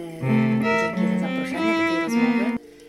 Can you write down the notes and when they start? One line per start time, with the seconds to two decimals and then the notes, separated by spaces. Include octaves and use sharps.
0.22 C3 A3
0.64 A#4 E5
0.93 F#3 A3
1.22 C4
1.55 E4
2.10 A#3 B3